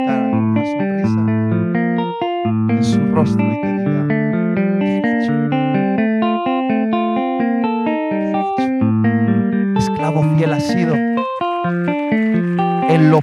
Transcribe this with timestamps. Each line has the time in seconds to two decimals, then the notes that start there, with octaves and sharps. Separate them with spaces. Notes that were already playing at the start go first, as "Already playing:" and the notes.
Already playing: C4
0.09 A3
0.33 A2
0.56 D4
0.80 G3
1.04 A2
1.28 A3
1.52 F3
1.75 A#3
1.98 A#4
2.22 F4
2.45 A2
2.69 A#3
2.93 G3
3.15 A2
3.39 D4
3.63 G3
3.86 D3
4.10 A3
4.33 F3
4.57 G3
4.81 D4
5.04 A#3
5.29 D3
5.52 C4
5.74 G3
5.98 A3
6.22 F4
6.46 C4
6.70 A3
6.93 F4
7.16 C4
7.40 A#3
7.64 A4
7.86 D#4
8.11 G3
8.34 G4
8.58 C4
8.81 A2
9.04 A#3
9.28 G3
9.53 G3
9.76 A4
9.99 D4
10.22 D#3
10.46 D4
10.69 A#3
10.93 A#3
11.17 C5
11.41 F4
11.64 F3
11.88 D4
12.12 A3
12.34 F3
12.59 G4
12.82 C4